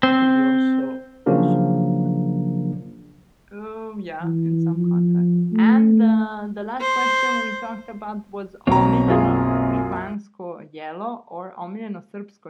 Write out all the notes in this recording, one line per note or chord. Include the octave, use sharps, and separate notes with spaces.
C4
C#3 F3 F#3 A#3 D4 A#4
E3
F3
A3
C5
B1 B2 A#3 C4 C#5 A#5
F#2 F4 G#4